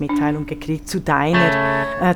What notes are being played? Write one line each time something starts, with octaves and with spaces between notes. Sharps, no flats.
D4
C#3 A3 C#5